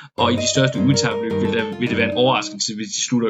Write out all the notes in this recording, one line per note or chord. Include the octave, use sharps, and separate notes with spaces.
G2 D#3 G3 A#3 C5
D#5
D#5
G2 D#3 G3 A#3 C5
A#4
A#4
G2 D#3 G3 A#3 A#4
A4
A4
F4
G2 D#3 G3 A#3 D#4
D4
D#4